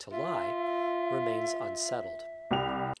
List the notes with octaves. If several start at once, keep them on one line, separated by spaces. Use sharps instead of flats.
F4 E5
C2 G4 F7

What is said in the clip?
to lie remains unsettled.